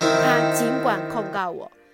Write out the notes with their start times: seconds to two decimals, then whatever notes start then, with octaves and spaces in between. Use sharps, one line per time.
0.01 D#3 C4 E4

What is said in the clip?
他尽管控告我，